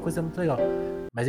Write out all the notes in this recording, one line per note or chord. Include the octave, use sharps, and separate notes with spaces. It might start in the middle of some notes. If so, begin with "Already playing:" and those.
Already playing: G2 F3 A#3 G4
F3 C4 G4 D5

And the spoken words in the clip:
coisa muito legal. Mas